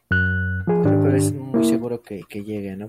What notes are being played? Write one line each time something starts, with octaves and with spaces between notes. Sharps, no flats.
F#2 F#6
F3 G#4
G#2 D#3 D4 G4
A#3 E4